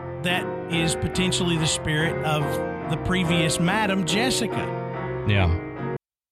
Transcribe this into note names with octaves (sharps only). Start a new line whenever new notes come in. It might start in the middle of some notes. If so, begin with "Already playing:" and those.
Already playing: F2 C3 F3
G#2 F3 C4 F#4 A#4
D#2 D#3 G#3 C4 F#4
C2 C3 F#3
F2 C3 F3
F2 C#3 G#3 C4 F#4
F2 D#3 A#3 F4 C5
C2 C3 D#3 A#3 F4
F#2 F3 C4 D#4 F#4
F#2 D#3 A#3
C3 D#3 F#3 C#4 F#4
C3 F3 A#3 F4 A#4
C2 C3 F#3
G#2 D#3 G#3
C#3 F#3 A#3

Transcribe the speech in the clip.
that is potentially the spirit of the previous Madam Jessica. Yeah.